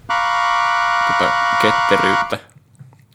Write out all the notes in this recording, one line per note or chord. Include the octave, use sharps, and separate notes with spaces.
F5 A#5 B5 C#6 D6 F#6